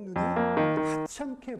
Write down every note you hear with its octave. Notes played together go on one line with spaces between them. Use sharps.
F2
A#3
D#3
D#3